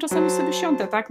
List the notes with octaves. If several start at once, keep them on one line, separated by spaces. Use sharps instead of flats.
F#3 C5 A5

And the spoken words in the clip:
czasami sobie siądę, tak?